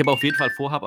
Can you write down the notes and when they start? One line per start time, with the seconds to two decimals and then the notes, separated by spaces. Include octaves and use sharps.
0.04 C#7
0.13 F7
0.21 A#6
0.30 G6
0.39 A6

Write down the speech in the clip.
habe auf jeden Fall vorhabe,